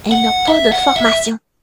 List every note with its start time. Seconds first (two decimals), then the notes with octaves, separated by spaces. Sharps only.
0.12 F#5
0.48 E5
0.72 F#5
0.96 E5